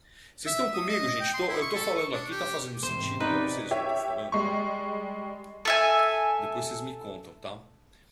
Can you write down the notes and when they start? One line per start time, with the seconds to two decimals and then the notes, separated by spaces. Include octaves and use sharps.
0.47 E5
0.74 D#6
0.89 D#5
1.20 G5
1.34 C6
1.48 E4
1.62 C#6
1.75 A4
1.97 C#6
2.13 D4
2.31 G4
2.83 E2 G#2 C3 C5
3.20 C#4 D#4 B4 D5
3.71 G4 C#5 E5
4.32 G3 G#3 C#6
5.65 A4 E5 G#5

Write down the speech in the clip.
Vocês estão comigo, gente? Tô, eu estou falando aqui, está fazendo sentido para vocês o que eu estou falando? Depois vocês me contam, tá?